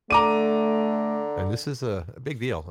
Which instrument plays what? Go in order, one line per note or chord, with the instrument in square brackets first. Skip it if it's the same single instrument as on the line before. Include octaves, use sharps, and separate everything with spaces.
[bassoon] D3 [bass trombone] A3 [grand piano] A#5 D6 D#7